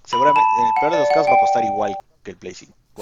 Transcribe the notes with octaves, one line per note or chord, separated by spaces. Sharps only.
B5
A5
A5
F#5
D5
F#5
G5